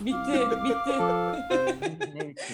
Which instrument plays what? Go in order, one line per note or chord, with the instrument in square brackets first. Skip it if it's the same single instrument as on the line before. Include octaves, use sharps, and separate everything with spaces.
[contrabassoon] C2 [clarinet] F5 [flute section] D6
[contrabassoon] F3 [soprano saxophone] A4
[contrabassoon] C3 [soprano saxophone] C5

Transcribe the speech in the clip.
bitti, bitti. Ne, ne bitti?